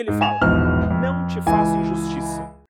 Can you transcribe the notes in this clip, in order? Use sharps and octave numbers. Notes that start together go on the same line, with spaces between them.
G#2
G#5 E7 F7
E1 A#1 G#2 B2 F6
F2
C#2 E3 G#5